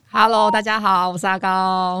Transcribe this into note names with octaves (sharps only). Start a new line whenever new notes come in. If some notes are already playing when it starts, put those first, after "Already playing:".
C6
A5
F5
A#5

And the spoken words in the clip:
Hello，大家好，我是阿高。